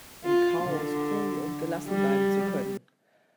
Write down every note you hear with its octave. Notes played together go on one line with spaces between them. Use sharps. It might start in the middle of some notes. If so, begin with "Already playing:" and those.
F4
D3
G3